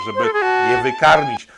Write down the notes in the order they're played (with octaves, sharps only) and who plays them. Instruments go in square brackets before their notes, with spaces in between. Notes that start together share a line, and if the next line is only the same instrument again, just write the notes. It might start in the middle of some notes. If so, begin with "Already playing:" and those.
Already playing: [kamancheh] C6
[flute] C5
A4
G#4
[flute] F#4 [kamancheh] A5
[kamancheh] G#5